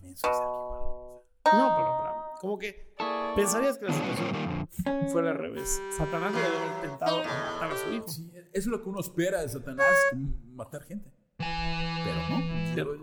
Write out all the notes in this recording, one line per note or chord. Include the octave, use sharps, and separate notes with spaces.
B2
D#4
A#3 E4 G#4 A4 D5 C#6
G4
B3 D4 F4 G#4 C#5
F#3 G3 B3 C#4 F#4 B4
A2 D3 G3 C4 A#4 C#5
D#3 G3 A#3
F2 D3
C#4
G3
E3 F#3
D#4
E2 A2
G4
C#5
E3 G#5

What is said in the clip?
menso Isaac igual. No, pero Abraham, como que pensarías que la situación fuera al revés. Satanás lo debe haber tentado a matar a su hijo. Sí, es lo que uno espera de Satanás, que matar gente. Pero no. Pero-